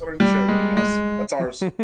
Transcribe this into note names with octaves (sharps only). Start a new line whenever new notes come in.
G3
G#3
G#3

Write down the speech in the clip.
I don't need to share it with anyone else. That's ours.